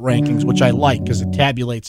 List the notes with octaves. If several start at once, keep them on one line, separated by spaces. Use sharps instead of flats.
D3
F#3
F#2
F#2